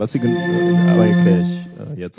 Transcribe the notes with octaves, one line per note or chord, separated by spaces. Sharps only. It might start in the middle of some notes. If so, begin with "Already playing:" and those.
F3 A6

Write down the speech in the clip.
Was sie, äh, aber erkläre ich äh, jetzt.